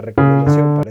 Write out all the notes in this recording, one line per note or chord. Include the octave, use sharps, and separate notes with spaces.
C#3
D3